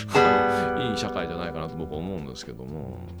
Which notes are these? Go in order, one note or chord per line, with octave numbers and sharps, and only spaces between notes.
G3 B3 G#4 A5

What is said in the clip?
あのいい社会じゃないかなと僕は思うんですけども、